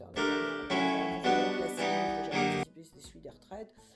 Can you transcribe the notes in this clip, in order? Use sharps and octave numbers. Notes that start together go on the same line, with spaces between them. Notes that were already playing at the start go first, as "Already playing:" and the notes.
A3 D4 G4 A#4
A2 F#3 A3 C#4 E4
B2 G3 B3 D4 F#4
E3 G3 B3 D#4
D3 F#3 A#3 D#4 G4